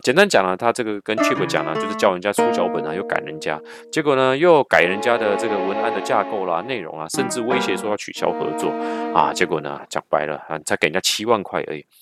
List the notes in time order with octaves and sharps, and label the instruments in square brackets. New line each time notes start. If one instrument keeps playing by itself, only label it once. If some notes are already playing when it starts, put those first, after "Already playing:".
[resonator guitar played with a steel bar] D4 D#4 E5
C#3 E3
E4
A3
[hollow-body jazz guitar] A#3 D#4 A#4
[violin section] A3 C#4 F4 F#4 A4
[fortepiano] D#3 G3
D#4
F#3 G3 A#3 B4 G#5
[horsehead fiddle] A#3 D#4